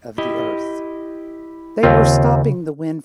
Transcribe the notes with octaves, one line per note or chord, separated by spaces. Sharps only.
E4 G4 D#5
D#2 C#3 C4 F4